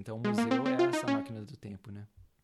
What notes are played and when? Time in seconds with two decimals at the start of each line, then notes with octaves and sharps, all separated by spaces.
0.24 G#3
0.38 A#3
0.51 C4
0.66 C4
0.79 F4
0.93 D#4
1.08 C#4